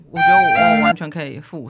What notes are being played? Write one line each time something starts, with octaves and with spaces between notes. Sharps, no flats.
G5
A3 F5